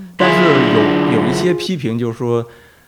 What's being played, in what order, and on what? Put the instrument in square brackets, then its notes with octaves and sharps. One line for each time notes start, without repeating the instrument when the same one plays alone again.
[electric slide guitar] F#2 D3 E4 [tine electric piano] F4 G#4
[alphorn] D4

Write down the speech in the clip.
但是有有一些批评就是说，